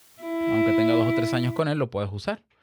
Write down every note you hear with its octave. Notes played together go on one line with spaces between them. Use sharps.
E4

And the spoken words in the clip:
aunque tenga dos o tres años con él, lo puedes usar.